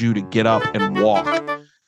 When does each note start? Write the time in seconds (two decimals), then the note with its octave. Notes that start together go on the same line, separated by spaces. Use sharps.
0.09 F#2
0.44 D2
0.49 B4
0.62 A4
0.78 D2 A4
0.96 F#4
1.14 D3 E4
1.26 D4
1.32 E4
1.49 D4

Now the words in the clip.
you to get up and walk